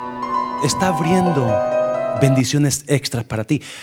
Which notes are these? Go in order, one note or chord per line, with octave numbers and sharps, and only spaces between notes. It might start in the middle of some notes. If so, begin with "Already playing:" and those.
Already playing: B2 A5 B5
C6
B5
B5
G5
F#5
C5
D#5
D#5
E5
E5